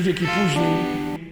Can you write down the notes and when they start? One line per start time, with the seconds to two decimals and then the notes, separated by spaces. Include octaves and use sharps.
0.22 F4 A4
0.56 B3 D4 G4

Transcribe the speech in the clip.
wieki później